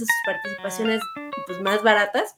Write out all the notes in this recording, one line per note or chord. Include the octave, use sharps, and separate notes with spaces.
A#5
A5
C#5
F#3
F5
E6
D4
C#5
C#5
D6
C#6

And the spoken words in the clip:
de sus participaciones pues, más baratas,